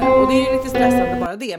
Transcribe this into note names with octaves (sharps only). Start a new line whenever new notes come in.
C4
B3